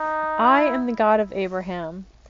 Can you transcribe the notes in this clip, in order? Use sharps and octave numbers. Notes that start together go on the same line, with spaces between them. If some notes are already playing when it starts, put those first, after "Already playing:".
Already playing: D#4
E4